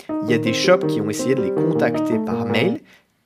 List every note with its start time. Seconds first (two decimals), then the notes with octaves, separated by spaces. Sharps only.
0.09 D#4
0.28 D#3
0.46 C4
0.64 G3
0.83 D#3
1.01 D#3
1.19 C4
1.38 G3
1.57 D#3
1.75 A#2
1.94 D#4
2.12 A3
2.31 A#2
2.50 A#2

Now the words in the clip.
il y a des shops qui ont essayé de les contacter par mail,